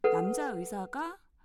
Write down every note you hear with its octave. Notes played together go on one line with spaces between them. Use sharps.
A4 B4 F#5